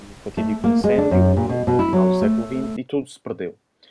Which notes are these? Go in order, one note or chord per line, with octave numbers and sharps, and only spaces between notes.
A3
A#3
G#3
D4
F#2
A#2
B2
B2
E4
F#3
A3